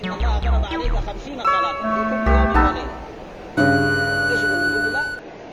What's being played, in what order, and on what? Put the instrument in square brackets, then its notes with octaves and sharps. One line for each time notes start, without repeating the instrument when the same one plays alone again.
[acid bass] F#3
B1
C2
E4
D#1
[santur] C#5 E6
[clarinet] A3
[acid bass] C2 [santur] G4
[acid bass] A#1 [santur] B3 A5 E6 [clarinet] D#4
[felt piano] G2 C#3 [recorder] F#6